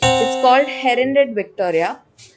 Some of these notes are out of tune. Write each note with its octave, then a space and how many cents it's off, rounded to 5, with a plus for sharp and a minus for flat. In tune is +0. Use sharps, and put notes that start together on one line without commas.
C4 +0 F#5 +0 A#5 -25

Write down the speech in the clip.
இட்ஸ் கால்ட் ஹெரண்டட் விக்டோரியா